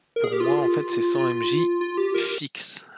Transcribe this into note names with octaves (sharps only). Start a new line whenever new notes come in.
A#4
G#4
G4
F4
F4
F4
G4
A#4